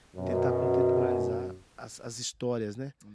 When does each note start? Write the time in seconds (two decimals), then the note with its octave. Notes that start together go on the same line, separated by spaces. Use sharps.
0.16 F#2 B2